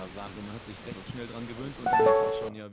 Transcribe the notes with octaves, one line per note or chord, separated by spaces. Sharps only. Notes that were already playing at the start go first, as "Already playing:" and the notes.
F#5
A5
A4
C#5